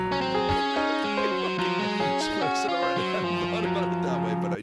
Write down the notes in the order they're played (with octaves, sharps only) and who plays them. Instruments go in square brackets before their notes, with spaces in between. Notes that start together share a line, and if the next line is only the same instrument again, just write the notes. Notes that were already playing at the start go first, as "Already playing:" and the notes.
Already playing: [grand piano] F#3
[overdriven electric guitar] C#4
C4
[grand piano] G#4
[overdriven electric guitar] C#4
[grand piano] C#4 [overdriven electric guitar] D#4
[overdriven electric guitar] G#3
[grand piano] C5
[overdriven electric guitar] F#3
[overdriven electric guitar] F3 [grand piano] F#3
[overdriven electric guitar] G#3
[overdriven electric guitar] C#4 [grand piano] G#4
[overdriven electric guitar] D#4
[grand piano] C#4 [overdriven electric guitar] F#4
[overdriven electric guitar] F4
[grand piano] C5
[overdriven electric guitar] F#3
[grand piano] F#2 [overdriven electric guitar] F3
[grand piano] F#3
C#3